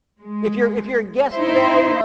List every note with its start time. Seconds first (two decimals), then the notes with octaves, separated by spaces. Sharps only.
0.19 G#3
1.33 D#4 E4 C5 E5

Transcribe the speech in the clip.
If you're, if you're a guest today, you know,